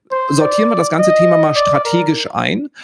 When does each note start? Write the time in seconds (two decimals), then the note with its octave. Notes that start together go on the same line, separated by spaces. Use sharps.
0.11 C5
0.41 D5
0.98 D#5
1.56 D5
1.84 A#4